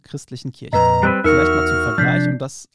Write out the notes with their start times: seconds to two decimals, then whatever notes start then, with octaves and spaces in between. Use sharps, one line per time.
0.73 F2 A#2 B4 D#5 A#5
1.03 G3 C4 B4 F#6
1.24 E2 D#4 F#4 A#4 E5 F6 C#7
1.98 C3 F3 D4 G6 B6 C7